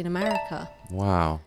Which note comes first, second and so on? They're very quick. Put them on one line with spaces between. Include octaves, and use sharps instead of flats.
D5 E5 A#5 A5